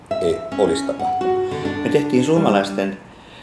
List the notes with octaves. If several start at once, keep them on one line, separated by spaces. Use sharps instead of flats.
E5
C#4
F#5
F#4
D3
D4
G3